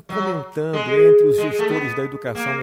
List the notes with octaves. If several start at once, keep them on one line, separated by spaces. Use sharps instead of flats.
F#3
G#3
G#3
A3
B3
A#3